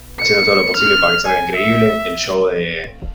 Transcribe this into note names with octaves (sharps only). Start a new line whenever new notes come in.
C#7
F6
G#5
E5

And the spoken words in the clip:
haciendo todo lo posible para que salga increíble. El show de,